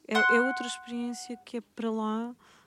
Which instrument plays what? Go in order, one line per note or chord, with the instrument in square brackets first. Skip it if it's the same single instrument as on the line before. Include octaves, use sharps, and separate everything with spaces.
[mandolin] F#5 C6 F#6